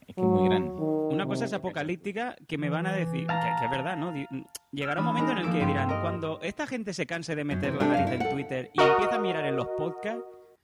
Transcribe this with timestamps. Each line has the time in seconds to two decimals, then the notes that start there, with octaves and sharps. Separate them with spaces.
0.18 F#3
0.79 D#3
1.24 C3
2.56 E3
3.29 F5 A5 A#5
4.82 E6 F6
4.97 E3 C#4 D4 B5 D#6
5.17 G#3 C4 D#4 A#4
5.42 F3 A3 A#3 D6 E6
5.60 G2 G4 C6 C7
5.89 A#4 D#5
7.51 F#2
7.63 C3 E3
7.80 D4 G4 A4 D5
7.94 F#2 F5
8.07 E4
8.20 A4 F#5
8.78 F#4 A#4 D#5